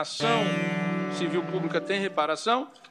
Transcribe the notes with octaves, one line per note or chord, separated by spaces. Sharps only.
D3 E3 F#3